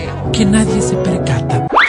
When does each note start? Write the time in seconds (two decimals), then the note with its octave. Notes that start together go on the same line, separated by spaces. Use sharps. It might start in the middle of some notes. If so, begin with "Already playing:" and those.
Already playing: F#1 B4
0.24 C#2 B2 F#3
0.66 C#2 B2 F#3 A4
0.80 B4
0.94 C#5
1.07 E2 C#3 E3 E5
1.49 C#3 E3 F#5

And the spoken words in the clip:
que nadie se percata.